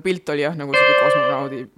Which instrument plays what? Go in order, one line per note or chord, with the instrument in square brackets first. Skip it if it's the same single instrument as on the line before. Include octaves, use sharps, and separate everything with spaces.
[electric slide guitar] C5 [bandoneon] D5